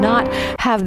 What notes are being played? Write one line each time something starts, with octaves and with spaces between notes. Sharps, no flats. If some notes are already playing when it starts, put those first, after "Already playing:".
Already playing: E2 G2 C4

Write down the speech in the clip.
not have